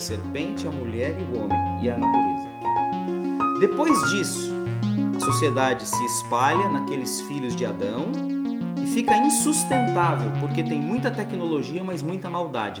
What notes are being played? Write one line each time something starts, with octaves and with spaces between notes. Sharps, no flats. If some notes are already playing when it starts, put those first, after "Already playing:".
Already playing: F3
F#2
C#4
F3
F#2
F3
F#2
C#4
F3
C#4
F#2 G#5
F3
A#3
C#4 A#5
C#4 G#5
C#4
A#2
F4 A#5
C#4 G#5
F#3
F4
C#4
F4 D#6
F4
F#3
C#4 C#6
D#6
A#2 F6
F#3
F4
F#3
A#2
G#3
C#4
F#4
D#6
A#2 C#6
F#4
G#3
G#3
A#2 B5
A#2
A#2
A#2
C#6
G#3 B5
C#4
F#4
G#3
F#4
F#4
F3
C#4
A#3
F3
C#4
C#4
A#3
F3
C#4
A#3
A#3 G#5
A#3
F3
F3
C#3 F#5
F4
C#3
F4
C#3
A#3
A#3
A#3
C#3
A#3
C#3
F4
F#3
F#3
C#3
C#3
C#3
C#3
C#3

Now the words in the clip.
serpente, a mulher e o homem e a natureza. Depois disso, a sociedade se espalha naqueles filhos de Adão e fica insustentável, porque tem muita tecnologia, mas muita maldade.